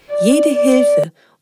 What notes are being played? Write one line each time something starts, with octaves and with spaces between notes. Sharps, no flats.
D5
D5